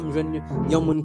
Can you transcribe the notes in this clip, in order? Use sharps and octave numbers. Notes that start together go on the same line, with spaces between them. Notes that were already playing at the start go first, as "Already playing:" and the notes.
Already playing: D#2 D#3
C#2 C3 F3 A3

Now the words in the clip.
il y a un monde